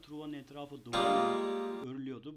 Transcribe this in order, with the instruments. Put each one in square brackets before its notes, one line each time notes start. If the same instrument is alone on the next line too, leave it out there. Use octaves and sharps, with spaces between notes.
[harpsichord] G3 G#3 A#3 [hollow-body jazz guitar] F4